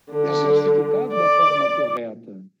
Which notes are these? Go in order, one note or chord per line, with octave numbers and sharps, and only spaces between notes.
D3
D5